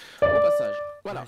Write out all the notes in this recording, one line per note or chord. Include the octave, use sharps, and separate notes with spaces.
D5